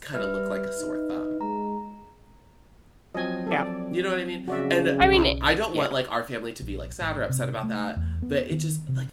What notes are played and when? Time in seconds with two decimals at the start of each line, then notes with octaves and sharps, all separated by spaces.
0.14 G3 B4 E5 F6
0.79 D#4
1.41 G#3 A#5
3.14 F3 F#3 C4 D#5 G#5
3.47 A4 D5
4.48 C#3 F#4 D5 E5
5.01 B1
6.62 A#1
7.01 G#1
7.29 C3
7.63 A3
7.96 E2
8.22 B3
8.51 D#3
8.89 C3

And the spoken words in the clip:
kind of look like a sore thumb. Yeah. You know what I mean? And I mean, I, I don't yeah. want like our family to be like sad or upset about that, but it just like